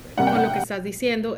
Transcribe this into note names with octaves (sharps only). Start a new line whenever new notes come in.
C3 G3 A#3 F#5
G5
F#5